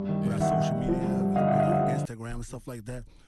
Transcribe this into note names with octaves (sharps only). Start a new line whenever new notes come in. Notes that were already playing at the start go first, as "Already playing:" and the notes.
Already playing: G2
D#3
G2
D#3 E5 F#5
D#3
G2
F3
G2
G2
D3 D#5 F5
E5 F#5
D3
D#5 F5
F3 E5 F#5
D3